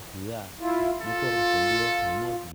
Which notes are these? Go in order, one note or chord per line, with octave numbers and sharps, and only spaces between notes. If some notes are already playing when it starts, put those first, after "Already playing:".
E4 F4
F4 A4